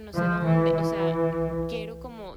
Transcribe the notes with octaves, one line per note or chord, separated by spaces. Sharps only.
F3
E3
E3